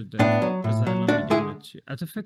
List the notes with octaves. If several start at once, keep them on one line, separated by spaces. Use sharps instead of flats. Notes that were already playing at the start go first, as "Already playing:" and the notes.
A2 B3 D4
F#3
A2
F#3
D2 D4 F#4
D3 G#3 E4 G#4